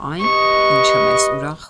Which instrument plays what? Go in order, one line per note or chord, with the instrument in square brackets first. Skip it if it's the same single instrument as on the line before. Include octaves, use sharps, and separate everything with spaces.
[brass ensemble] G4 B4 D#5 [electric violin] C#6